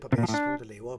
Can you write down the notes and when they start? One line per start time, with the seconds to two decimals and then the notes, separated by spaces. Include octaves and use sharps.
0.12 C3
0.18 A#2
0.23 F3
0.29 A2
0.34 D4